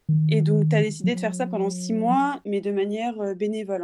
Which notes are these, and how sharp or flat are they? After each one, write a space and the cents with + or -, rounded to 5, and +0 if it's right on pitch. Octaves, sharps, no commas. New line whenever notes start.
D#3 -5
F#3 -45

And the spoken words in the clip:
Et donc, tu as décidé de faire ça pendant six mois, mais de manière bénévole,